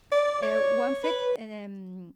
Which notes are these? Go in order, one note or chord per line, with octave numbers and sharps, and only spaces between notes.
D5
C#5
B4